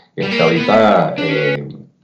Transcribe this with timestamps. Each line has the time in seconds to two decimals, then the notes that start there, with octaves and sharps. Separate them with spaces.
0.22 G3
0.31 A#3 A#4
0.56 B3
0.80 C#5
0.97 D5
1.13 C#5
1.18 D4
1.29 C#4 B4